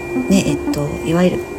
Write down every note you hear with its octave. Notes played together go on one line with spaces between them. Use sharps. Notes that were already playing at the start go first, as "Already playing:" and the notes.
C4
C4
D4
D4